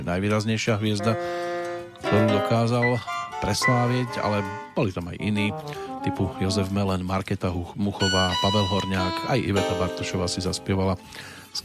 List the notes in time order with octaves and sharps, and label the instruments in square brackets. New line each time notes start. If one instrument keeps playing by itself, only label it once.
[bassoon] F3
[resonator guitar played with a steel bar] G3 E4 F#4
[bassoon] G#3 [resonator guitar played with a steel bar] C4
[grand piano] B6
[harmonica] F5 C6 D6
A4 F#5
[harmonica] G#3 C4 B4 [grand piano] C6 B6
[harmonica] G#3 D4
[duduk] C3
D4
D#3
D3
G4
C4
C#4
C3
C4
A3
[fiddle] F#6
B5
E4
[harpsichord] C4 D#4 G4 A4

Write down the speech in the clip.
že najvýraznejšia hviezda, ktorú dokázal presláviť, ale boli tam aj iní, typu Jozef Melen, Marketa Muchová, Pavel Horňák, aj Iveta Bartošová si zaspievala s